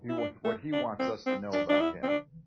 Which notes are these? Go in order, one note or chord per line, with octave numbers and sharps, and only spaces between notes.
E4
D4
A3
D4
C4
C4
D4
D4
E4
C4
D4